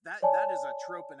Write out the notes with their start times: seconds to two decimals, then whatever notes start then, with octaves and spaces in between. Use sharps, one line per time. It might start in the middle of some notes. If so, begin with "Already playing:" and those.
0.22 C#5 D5 G#5 A5